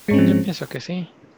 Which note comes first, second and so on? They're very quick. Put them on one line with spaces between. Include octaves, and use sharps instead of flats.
G#3 G#2 C#4 C4 F3